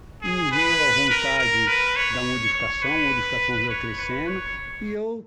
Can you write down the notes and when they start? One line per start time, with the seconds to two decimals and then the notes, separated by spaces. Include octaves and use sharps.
0.22 G#4
0.52 B4
1.10 A#4
1.38 A#4
1.67 B4
1.96 C#5
2.55 C#5
2.83 B4
3.69 C#5
3.99 B4
4.27 C#5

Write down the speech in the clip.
me veio a vontade da modificação, a modificação veio crescendo e eu